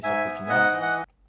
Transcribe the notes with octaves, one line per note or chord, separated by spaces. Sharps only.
G#2 E5 G#5
B3
G#2 D#5 F#5
E3
F#5